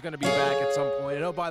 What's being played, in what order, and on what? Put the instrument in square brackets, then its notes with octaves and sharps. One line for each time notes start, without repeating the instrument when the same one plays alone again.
[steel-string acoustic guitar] G#4 C#5 F5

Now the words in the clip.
going to be back at some point. And oh, by